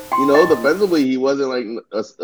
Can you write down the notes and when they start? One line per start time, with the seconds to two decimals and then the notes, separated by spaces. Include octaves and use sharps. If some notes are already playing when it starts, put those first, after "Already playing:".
Already playing: D#4 C5
0.12 G5 C6
0.34 D#4 C5 D#5 G5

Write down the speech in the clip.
You know, Mhm. defensively he wasn't like a,